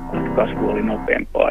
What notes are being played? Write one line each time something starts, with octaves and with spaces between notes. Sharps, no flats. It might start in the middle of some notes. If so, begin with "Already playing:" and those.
Already playing: C2 E3
C3 E3 G3 A#3
C2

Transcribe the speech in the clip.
kasvu oli nopeampaa